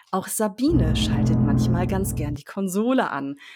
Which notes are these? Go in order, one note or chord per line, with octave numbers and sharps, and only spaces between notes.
F1 B1 G#2